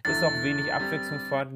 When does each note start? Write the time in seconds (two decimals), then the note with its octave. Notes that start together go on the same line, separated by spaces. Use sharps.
0.05 E2 D3 A3 E4 A6
0.79 G3 C4 G4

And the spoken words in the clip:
Ist auch wenig Abwechslung vorhanden.